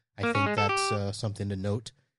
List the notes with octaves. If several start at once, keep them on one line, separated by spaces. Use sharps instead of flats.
A#3
C#4
G#3
A4
G4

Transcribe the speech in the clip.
I think that's uh, something to note,